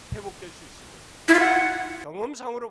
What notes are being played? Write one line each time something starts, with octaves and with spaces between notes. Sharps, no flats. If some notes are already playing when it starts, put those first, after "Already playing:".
E4
F4
F#5